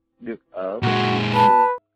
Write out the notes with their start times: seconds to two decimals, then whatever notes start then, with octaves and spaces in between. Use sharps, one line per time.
0.83 A#2 G#3 F#4
1.34 B4 A5